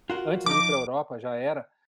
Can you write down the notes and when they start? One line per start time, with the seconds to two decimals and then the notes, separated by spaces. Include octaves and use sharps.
0.10 F4 F#4 A#4
0.46 F3 D#4 D6